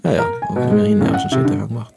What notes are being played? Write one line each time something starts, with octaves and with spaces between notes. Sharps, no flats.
A#4
G#5
B2
G#3
A1
F#5
C3
D3